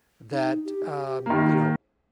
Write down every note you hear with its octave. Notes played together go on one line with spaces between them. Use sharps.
D#4
G4
D#3 A#3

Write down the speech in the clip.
that um, you know